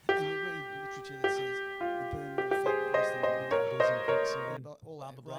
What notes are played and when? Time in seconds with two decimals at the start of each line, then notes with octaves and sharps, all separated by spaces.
0.09 G4
1.24 G4
1.81 F4
2.38 G4
2.51 G4
2.66 G#4 C5
2.94 C5 D#5
3.23 C5 D#5
3.51 A#4 C#5
3.80 C5 D#5
4.08 A#4 C#5